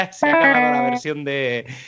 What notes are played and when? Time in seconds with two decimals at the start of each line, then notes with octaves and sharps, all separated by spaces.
0.23 D4
0.33 E4
0.44 C#4
0.55 B3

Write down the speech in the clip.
ha, se ha acabado la versión de,